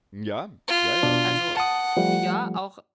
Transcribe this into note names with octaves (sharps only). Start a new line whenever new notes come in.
F4
B2 D4
F#5 A5 D#6
F3 G3 A3